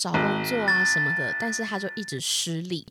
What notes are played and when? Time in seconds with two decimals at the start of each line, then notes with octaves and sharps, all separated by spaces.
0.14 G#1
0.68 A6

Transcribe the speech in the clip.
找工作啊什么的，但是他就一直失利。